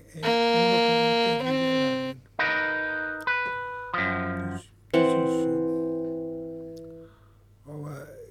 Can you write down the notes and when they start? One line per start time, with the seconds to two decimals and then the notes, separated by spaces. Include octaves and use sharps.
0.24 A#3
1.44 C4
2.39 D#4 A#4 B4
3.27 B4
3.94 F#2 F3
4.94 E3 C4 F#5